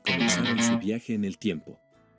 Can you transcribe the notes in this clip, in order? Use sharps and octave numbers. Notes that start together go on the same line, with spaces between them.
C3
A#2
F#2
F2
G#2
A#2